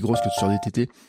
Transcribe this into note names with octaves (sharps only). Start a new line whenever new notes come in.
D5 F5
F5 A5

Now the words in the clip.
grosses que sur des TT,